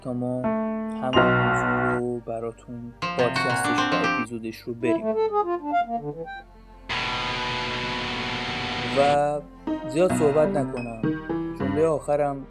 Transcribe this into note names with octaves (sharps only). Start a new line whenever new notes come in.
A3
B1 B2 D#5 C6 F7
F3
C3
F#4
A#2
D4
C4
F3
G4
E4
A3
A4
G#4
F4
D4
F5
A#3
D3
E3
G5
D#2 B2
D#4
B1
G3
C3
D#7
D#3
E3
G2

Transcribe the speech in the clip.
تا ما همون موضوع رو براتون پادکستش و اپیزودش رو بریم. و زیاد صحبت نکنم. جمله آخرم